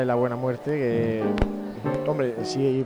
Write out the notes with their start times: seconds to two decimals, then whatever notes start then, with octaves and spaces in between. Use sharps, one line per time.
0.14 D5
0.91 F2 G#2 D#3
1.20 G#3 A#3 D4 G4 D5
1.84 D3 A#3 G4 A4 C5 C#5
2.37 F3 D#4 F#4